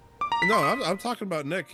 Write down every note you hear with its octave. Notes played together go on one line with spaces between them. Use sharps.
D6
A#5
B6
C6
D#6